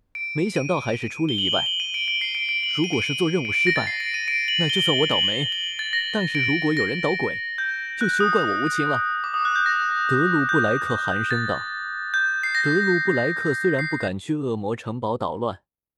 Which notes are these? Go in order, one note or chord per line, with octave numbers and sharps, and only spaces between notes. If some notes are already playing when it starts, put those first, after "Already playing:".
D7
D#7
G7
F#7
G7
F#7
D#7
D7
D7
C7
D7
D7
F#7
D#7
D7
D#7
D7
D7
A#6
A6
C7
D7
D#7
D7
F#7
G7
F#7
F#7
A6
A#6
D7
A#6
G6
F#6
D#6
D#6
D6
D#6
F#6
G6
A#6
G6
A6
G6
C7
A#6
C7